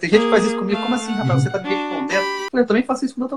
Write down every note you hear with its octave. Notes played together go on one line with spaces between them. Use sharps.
A#3 G#4
A3 F5
F#5
D4 F#4
G4 B5